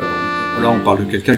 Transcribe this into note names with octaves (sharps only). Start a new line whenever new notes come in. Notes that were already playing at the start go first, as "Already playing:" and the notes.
Already playing: F3 C4 D4 F4
D3 G3 F4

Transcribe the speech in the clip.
là, on parle de quelqu'un